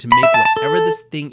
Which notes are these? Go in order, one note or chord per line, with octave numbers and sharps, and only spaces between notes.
B5
E5
A5
A5
A4